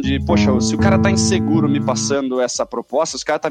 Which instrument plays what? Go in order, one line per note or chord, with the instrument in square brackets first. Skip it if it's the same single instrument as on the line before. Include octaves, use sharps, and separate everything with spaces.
[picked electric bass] E2 C#3 G#3
[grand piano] G#2
A2
[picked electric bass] F#2 C#3 E3 [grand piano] A2
[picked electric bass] C#3 G#3 C#4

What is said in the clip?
de, poxa, se o cara tá inseguro me passando essa proposta, se o cara tá